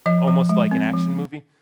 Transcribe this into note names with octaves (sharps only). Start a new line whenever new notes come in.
F3 D#5
F3
G#3
C4
F3